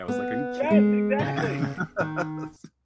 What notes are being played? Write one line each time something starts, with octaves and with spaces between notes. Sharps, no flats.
B3
G#3
C#3
D#3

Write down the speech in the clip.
I was like, are you kidding? Yes, exactly.